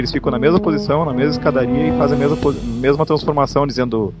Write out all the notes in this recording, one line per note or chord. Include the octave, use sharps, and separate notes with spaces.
A3
G#3
B3
B3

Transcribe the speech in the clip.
eles ficam na mesma posição, na mesma escadaria e fazem a mesma, mesma transformação, dizendo,